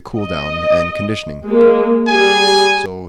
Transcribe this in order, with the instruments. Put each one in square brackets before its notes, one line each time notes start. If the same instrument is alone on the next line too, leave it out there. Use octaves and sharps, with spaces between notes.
[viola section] D#5
G#3 A#3
[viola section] G3 G#4 [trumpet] G#5